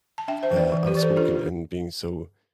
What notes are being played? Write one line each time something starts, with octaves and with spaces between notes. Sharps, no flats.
A5
D4 E5 G5
C5 E5
E3
B4 D5
E3
G4 B4
E3 D5
A4 C5
D4 F4 A4